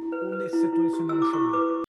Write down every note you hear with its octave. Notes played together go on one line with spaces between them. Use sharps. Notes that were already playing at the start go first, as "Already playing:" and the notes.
Already playing: E4
B4
B4
E4
E4
G4
E4 E6
D6
E4 C#6
B4 D6